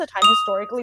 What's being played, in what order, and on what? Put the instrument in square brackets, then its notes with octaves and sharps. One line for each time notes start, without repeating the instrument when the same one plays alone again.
[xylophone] D#6 F7